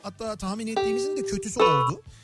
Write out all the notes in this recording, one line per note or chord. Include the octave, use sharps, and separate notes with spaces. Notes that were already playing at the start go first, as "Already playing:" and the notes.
G4
A4 B4 B5 C#6 E6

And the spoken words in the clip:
Hatta tahmin ettiğimizin de kötüsü oldu.